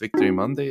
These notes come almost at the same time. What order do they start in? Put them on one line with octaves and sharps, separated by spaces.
D#4 F#4 C#4